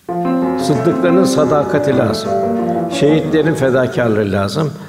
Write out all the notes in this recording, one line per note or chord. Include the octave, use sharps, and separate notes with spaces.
F3
C4
F#2
C#3
A3
C4
C4
G3
F#2
F#2
D4
A2
A3
G2
A#3
F3
E3
C#4
E2
D#3
F#2
F#3
A3
F#3